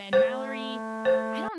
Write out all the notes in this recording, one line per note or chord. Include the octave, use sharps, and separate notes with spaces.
A3 C5
C5